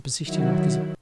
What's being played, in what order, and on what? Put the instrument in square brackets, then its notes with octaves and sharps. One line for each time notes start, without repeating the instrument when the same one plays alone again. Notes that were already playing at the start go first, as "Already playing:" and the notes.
[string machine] D#3 F#3 E4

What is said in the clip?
besichtigen, auch diese